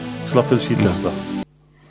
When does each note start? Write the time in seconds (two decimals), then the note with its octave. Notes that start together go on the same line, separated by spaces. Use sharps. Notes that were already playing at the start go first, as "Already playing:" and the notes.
Already playing: A2 E3 B3
0.30 C#3 E3 A3 D4
0.78 E2 B2 G3 D4